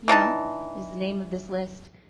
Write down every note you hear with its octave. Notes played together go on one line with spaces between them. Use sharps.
E3 D4 D#4 A5